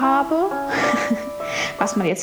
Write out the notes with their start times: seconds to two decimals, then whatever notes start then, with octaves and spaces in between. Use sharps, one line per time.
0.03 E4
0.51 C#4
0.81 D5
1.40 E5
1.79 D5